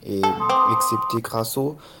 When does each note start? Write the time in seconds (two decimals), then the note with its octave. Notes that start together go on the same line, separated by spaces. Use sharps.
0.23 A4
0.40 C6 D#6
0.49 C4 D6
0.57 C6 D#6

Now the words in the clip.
Et excepté Crasso,